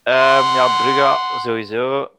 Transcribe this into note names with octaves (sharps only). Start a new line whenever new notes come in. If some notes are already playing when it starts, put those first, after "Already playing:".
F#5 C6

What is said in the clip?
Ehm, ja, Brugge sowieso.